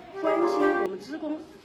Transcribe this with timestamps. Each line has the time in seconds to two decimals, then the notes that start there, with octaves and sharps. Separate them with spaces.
0.12 G4
0.23 G3 G#4
0.41 A#3 C#4 F4 G#4
0.59 G3 G4